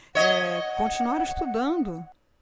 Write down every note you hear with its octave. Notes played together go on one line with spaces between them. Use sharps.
C#5 D#5 F#5